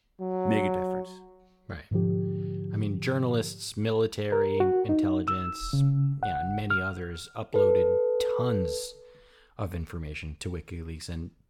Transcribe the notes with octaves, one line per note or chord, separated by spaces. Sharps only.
F#3
G#2 B2 D3 F3 G4
A#4
F#4
D#4
E6
C#3
F#5
F6
A4 B4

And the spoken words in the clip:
make a difference. Right. I mean, journalists, military, intelligence, yeah, and many others uploaded tons of information to WikiLeaks, and